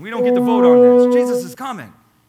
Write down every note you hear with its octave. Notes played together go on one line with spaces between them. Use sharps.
B3 B4